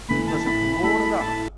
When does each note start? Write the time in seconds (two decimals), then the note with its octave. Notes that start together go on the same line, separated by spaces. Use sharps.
0.08 E3 A3 B5
0.27 A5
0.46 A2 B5
0.82 A3 E4 A4 B5
1.20 A2 A5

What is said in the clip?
dat is een verloren dag.